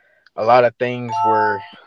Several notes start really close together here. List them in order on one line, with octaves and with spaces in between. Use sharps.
A5 F5 E6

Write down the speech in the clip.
a lot of things were